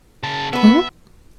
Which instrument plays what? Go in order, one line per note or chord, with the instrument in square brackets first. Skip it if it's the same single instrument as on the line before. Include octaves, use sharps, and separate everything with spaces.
[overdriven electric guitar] C#3 A5
[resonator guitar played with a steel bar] B3 B4 [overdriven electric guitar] E5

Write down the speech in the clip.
嗯，